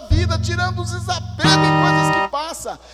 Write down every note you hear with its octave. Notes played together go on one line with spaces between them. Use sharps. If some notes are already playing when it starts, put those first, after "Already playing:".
F2 A2
D#3 G3 D#5 A#5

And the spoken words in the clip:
vida, tirando o desapego em coisas que passa,